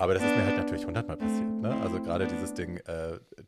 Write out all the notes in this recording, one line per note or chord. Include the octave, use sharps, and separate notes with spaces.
B3 D4
A3 C4
C4 E4
B3 D4